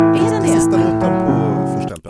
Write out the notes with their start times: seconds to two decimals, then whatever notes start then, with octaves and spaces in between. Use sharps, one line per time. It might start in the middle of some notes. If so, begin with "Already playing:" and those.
Already playing: A2 E3
0.19 A2
0.46 E3
0.74 A2
1.01 F#3
1.28 C#3
1.56 F#3